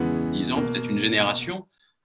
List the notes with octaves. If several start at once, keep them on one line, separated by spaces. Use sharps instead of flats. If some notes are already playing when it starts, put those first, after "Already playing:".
Already playing: E2 C#3 E3 G#3 B3 F#5
B2 A#3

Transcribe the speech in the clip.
10 ans, peut-être une génération.